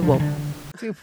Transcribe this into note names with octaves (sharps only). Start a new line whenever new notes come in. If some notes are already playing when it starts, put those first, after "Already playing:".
F3
C3
E3
D3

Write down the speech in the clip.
Bob. Sí,